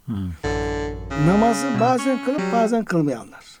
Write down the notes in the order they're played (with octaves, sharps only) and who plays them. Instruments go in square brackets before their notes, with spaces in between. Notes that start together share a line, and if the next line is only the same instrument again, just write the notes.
[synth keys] A1 F#2 [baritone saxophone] D3
[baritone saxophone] C#3
[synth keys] B2 E6
[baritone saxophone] C#4 [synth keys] C#6
[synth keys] F#3 [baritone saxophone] G3